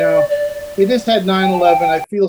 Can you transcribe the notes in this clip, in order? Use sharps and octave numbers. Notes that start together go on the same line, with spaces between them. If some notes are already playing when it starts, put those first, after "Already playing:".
Already playing: D5
D5
G5
A5
F5
G5
G5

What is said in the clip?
know, you just had 9 11. I feel